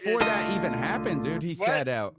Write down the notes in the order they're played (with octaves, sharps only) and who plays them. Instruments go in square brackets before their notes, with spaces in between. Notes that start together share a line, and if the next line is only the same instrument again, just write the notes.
[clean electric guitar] C2 D3 A3 F4 D#5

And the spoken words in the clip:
before is- that even happened, dude. He what, sat out.